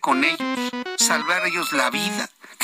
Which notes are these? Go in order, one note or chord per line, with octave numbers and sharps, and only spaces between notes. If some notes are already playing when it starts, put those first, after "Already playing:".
F4
E4
C4
B3
B3
F#4
A#3
B5
D#5
E6
C#5
G#3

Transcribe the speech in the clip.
con ellos? ¿Salvar ellos la vida?